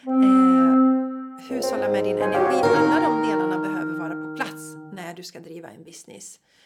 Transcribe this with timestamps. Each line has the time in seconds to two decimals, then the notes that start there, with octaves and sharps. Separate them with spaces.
0.06 C4
1.50 C#2
1.63 C4
1.77 G#2
2.21 C5 D#5 G#5
2.34 F#4 G4 C#5 F5
2.63 D#3 A#4